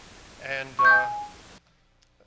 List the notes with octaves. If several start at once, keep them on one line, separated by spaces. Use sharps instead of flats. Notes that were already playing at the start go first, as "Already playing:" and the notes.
C#6
G6
G#5